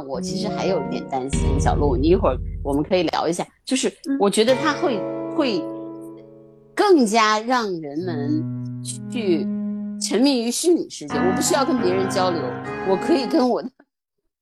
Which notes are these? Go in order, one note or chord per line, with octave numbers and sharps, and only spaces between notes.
F#3
D#3
F5
A#4
B3
F#1 D#2
C#3 A3 E4 A#4 C#5
B2
G#3
F#2 D3 D#3 B3
C4 G#5
C2 G#2 A#4
D2 D3 G#4 A#6
A#3 C4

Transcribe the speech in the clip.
我其实还有一点担心，小鹿，你一会儿我们可以聊一下。就是我觉得它会会更加让人们去沉迷于虚拟世界。我不需要跟别人交流，我可以跟我的